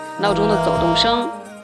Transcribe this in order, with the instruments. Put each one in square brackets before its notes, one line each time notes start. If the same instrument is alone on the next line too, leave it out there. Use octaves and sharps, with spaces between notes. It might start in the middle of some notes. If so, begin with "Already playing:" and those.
[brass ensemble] E3 [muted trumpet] A#3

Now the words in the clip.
闹钟的走动声。